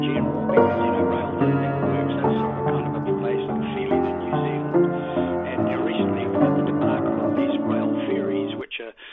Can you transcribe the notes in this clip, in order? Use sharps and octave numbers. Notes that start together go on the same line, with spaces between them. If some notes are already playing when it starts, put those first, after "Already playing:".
Already playing: E2 D3
F1
C#5
G1 A#4
F2
C#3
G1
D2 A4
D3
G3
D2
F2 G4
D3
F3 F4
F2
A1
G2
D4
D3 C#4
A1
A1 D4
C#4
D4
A2
G3